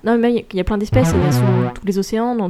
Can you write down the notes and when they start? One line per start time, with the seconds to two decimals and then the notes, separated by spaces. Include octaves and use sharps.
0.92 A2
1.02 E3
1.12 F2
1.22 D3
1.32 B2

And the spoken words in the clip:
Non, mais il y a plein d'espèces et elles sont dans tous les océans, dans